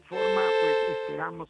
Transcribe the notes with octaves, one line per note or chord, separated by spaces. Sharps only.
A4 C5